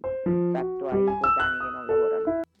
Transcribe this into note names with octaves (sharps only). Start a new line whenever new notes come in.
C5
F3
F#4
G3
G#5
E6
F#6
D#6
A4
E4